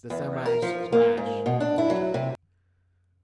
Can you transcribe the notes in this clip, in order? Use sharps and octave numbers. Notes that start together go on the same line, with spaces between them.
E2
A#4
F3
A#3
G#2
B2
D4
E4
F#3
C3